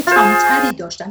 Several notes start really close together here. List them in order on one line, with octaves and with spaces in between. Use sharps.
F4 C5 G#4